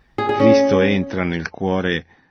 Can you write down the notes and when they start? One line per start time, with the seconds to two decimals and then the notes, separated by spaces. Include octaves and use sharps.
0.18 G#4
0.29 G#4
0.40 C#4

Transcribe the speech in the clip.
Cristo entra nel cuore